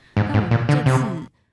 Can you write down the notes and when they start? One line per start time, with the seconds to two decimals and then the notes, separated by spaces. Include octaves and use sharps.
0.17 G#2
0.34 G#2
0.51 A#2
0.69 D3
0.86 C3